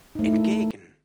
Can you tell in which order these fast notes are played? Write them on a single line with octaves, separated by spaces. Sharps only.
D#4 A3 A#3 E4